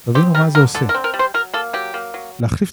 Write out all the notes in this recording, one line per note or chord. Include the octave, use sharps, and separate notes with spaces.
C4 G4
G3 A#4
D3 A#4
D3 A4
A#4
C4
A#4
G3
C5
F#3 A#4
A#3 A4
F#3 G4
A#3
F#3